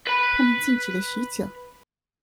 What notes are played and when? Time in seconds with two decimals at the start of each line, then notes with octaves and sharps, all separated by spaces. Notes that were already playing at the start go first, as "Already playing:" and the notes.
0.07 B4 B5